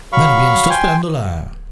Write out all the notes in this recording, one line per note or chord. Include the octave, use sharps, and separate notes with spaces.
F#3 F5 B5 C#6
G5 G#5 C6